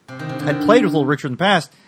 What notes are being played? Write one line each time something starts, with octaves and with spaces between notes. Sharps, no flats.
C3
D#3
C3
D3
D#3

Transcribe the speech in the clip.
had played with Little Richard in the past,